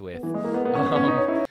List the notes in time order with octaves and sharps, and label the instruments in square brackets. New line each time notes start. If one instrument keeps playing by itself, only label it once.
[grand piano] B3
E3
G#3
A#3
B3
B3
C#4
B3
C#4
D#4
C#5
E4